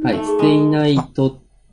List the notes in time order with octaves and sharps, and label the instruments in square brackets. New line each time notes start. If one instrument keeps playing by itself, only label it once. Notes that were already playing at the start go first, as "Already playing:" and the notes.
Already playing: [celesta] D#4
[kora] A3
[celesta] G#4
[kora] G#3